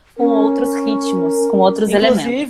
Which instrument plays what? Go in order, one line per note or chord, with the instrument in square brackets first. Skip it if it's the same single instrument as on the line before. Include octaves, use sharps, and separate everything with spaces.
[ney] C#4 [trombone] A#4